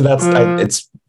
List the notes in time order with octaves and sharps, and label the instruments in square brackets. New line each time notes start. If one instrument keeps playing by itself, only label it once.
[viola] F3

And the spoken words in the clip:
that's I, it's